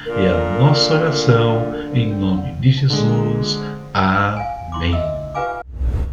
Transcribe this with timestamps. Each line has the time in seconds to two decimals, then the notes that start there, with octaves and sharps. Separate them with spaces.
0.05 A#2 D3 A#4
2.90 D3 G#3
4.37 F5 G#5
4.72 E4 C6 D6
4.93 D#5 E5 E6
5.35 F4 G4 B4 F5 G#5 D6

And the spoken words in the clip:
É a nossa oração, em nome de Jesus. Amém.